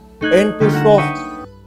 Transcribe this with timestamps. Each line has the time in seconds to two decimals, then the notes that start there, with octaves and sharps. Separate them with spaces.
0.21 A3 D#4 F#6 G#6
0.60 D3 G3 A3 A#3 F4 G4
0.74 F#5 A#5 E7
0.98 B4 C#5 E5 G5 C#6 D#6